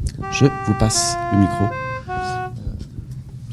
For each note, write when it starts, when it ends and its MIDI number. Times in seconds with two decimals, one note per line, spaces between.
0.22 0.92 67
0.94 1.68 65
1.71 1.97 72
2.08 2.45 66